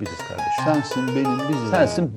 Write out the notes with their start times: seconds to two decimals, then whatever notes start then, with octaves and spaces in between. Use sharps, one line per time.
0.06 B4
0.19 A#4
0.38 G#5
0.58 C3
0.74 A4
0.91 B4
1.08 A#4
1.25 G#4
1.39 D5
1.53 A#4
1.74 G#3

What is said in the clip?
biziz kardeşim. Sensin, benim, biziz. Sensin